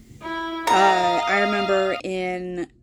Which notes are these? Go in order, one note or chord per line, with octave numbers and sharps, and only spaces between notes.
E4
D#5 F5 A#5